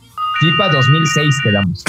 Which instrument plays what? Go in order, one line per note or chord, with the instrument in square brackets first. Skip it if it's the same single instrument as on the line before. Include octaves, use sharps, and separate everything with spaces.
[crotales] D#6
F#6 A#6 D7 F7
D#6
F#6 A#6 D7 F7
D#6
F#6 A#6 D7 F7
D#6
F#6 A#6 D7 F7